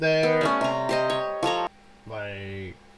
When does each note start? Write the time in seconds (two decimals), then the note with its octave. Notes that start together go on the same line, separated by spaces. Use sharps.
0.23 B3
0.41 G3 A3 C#4
0.61 C3 A#5
0.89 G4 C5 D#5
1.10 C#5
1.43 F3 A4 C#5 A#5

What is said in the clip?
there. Like,